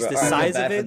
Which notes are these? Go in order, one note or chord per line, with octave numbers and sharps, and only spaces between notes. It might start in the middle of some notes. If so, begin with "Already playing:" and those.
D3 B4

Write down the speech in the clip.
Just the or I feel size bad of for it.